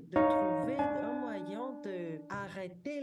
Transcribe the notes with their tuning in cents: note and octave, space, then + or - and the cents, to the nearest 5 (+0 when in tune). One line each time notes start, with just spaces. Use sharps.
D#4 +0 C#5 +0 F5 -5
D4 +0 G#5 +40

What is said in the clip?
de trouver un moyen de arrêter